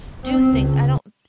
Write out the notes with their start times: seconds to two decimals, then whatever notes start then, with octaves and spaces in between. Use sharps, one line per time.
0.25 C4
0.54 C#2